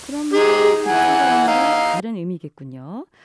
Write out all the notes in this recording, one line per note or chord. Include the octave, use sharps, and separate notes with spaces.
D#4 G4 G#4
E3 F#5 G#5
D#4 F5